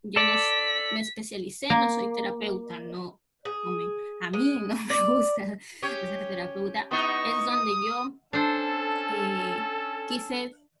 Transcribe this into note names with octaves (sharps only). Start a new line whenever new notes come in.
A4 D5 B6
A#3
G#4
G#3
D5
C#4 G4 C#5
B3 D#4 E4 C#6
D#6
C#4 D4 A4 C5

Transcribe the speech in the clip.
yo no me especialicé, no soy terapeuta, no, me, a mí no me gusta ser terapeuta, es donde yo eh, quise